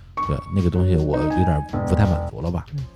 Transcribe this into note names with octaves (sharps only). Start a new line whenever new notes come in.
C#6
F#3
D#4
G#5
E1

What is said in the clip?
对那个东西我有点不太满足了吧？